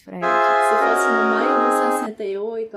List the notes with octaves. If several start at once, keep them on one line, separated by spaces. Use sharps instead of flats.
F4 G#4 C5 E5 G#5
C#4 F#4 A#4 D#5
C4 D#4 G#4